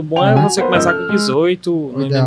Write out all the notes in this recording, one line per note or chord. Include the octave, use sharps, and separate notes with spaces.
C#4 G5 F7
F#4 G#5
A#3 B3 B4 C5
F#1 G#2 F3 D#5 E6 G6
A4 F6
G#3